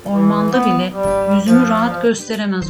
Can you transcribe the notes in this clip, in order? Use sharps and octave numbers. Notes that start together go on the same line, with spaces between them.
E3
B3
G3
F3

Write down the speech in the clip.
ormanda bile yüzümü rahat gösteremez